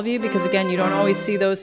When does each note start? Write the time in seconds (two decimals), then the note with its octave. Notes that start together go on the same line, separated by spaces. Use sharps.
0.20 G3 C4 C5
0.75 E3 G3 D4 C5